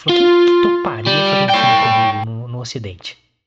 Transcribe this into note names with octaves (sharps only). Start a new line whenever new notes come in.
F4
G3
C#5 G5